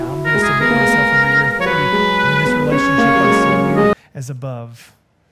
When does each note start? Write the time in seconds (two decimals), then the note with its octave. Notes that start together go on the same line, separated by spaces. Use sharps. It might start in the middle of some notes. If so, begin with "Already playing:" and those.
Already playing: E4 F#4
0.25 A#4
0.34 G#3
0.43 G#4
0.60 B3 A#4
0.71 A#3
0.80 G#3
0.89 A#3
1.61 C#5
1.66 F#3 B4
1.92 G#3
2.45 B3
2.72 C#4 C#5
2.98 A#3
3.15 F#3
3.24 G#3
3.50 F#3
3.77 G#3 D#5